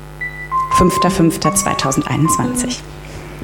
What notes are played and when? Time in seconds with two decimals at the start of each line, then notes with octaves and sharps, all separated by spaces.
0.21 B6
0.52 C6
0.71 C6
1.07 G3
1.44 C#6
1.82 D6
2.25 C6
2.44 B3